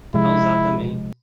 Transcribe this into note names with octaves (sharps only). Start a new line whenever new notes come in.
C3 F3 G#3 E4